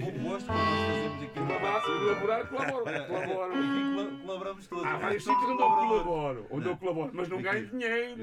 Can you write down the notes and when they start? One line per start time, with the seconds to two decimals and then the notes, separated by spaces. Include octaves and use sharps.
0.11 G#3 B3
0.49 F#2 G#3 A3 E4 G4 A4
1.37 C#3 G#4
1.50 D#5 E5 F#5 C#7
1.65 D6
1.84 G4 A#4 B5 E6 F6
2.07 F1 D5 F6 C#7
3.51 C#4
4.72 F#4
5.29 B5
5.62 A5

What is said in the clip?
bom gosto, como nós fazemos aqui no Colaborar, Participa. colaborar, colaboro. É, colaboro. Aqui colaboramos todos. Há vários Somos sítios onde eu colaboro, onde eu colaboro, mas não ganho dinheiro.